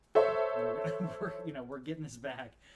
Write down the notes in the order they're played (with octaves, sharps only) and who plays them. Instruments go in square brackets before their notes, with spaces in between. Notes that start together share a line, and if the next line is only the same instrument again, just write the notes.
[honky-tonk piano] A4 C5 C#5 E5